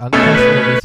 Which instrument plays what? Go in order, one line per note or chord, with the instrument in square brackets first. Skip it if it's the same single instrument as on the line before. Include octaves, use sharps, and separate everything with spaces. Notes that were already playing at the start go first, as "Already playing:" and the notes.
[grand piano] B2 A3 C#4 [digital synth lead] A4
[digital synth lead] B4